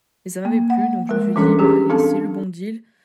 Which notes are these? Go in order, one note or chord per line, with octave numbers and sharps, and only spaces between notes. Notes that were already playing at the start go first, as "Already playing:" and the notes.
A#3
F#5
G#3 A#4
E3 G3 C#4 D4 A4 A#4
C#4 G4 G#4
C4 D4 A4 F5 A5